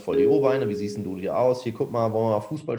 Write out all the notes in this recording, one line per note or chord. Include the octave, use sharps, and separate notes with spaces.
C#4 G#4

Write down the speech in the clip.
voll die O-Beine, wie siehst denn du dir aus? Hier, guck mal, wollen wir mal Fußball